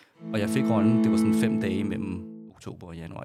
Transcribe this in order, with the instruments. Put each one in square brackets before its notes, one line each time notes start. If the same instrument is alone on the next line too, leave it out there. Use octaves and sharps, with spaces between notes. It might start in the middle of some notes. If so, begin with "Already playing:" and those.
[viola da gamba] E3 A3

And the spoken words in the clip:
Og jeg fik rollen, det var sådan fem dage mellem oktober og januar.